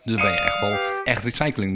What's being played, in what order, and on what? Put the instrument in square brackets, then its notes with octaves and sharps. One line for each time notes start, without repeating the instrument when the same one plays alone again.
[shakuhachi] D5 [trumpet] F5 [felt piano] D#6 C#7 D#7
[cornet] G4 [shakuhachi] B4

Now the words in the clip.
Dus dan ben je echt wel echt recycling.